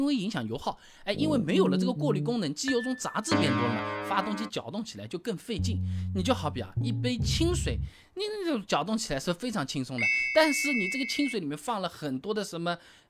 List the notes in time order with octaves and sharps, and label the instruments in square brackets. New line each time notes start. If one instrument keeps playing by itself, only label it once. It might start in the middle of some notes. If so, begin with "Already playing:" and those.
[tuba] G#1
F#3
D3
[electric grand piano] A6
G#2 D4
[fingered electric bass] F#2
A#2 C#4
C#2 F#2 C3 A3
[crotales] C7 C#7 E7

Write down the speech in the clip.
微影响油耗，哎，因为没有了这个过滤功能，机油中杂质变多了嘛，发动机搅动起来就更费劲。你就好比啊，一杯清水，你那种搅动起来是非常轻松的，但是你这个清水里面放了很多的什么